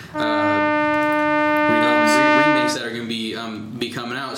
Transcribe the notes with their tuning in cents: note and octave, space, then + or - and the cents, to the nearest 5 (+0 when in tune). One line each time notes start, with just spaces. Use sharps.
D4 +40